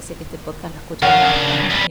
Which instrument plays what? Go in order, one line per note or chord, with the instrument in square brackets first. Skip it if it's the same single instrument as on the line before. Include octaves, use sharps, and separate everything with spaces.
[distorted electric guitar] F3 F5 [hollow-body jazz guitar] A#4 C#5 F#5
[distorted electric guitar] C#3 D4
F#2 G3